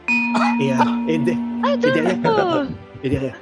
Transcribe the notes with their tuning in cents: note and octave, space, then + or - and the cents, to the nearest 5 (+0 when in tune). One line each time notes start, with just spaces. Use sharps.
A#3 +25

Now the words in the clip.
Et, euh, et, de- et derrière, Oh et derrière.